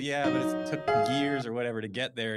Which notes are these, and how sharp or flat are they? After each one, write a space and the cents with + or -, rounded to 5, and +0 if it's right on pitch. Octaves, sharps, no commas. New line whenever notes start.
F#3 +0 D#4 +0
G#4 +15 F5 -30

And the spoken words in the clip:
Yeah, but it took years or whatever to get there.